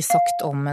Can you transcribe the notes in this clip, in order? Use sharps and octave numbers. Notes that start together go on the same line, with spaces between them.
F5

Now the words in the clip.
sagt om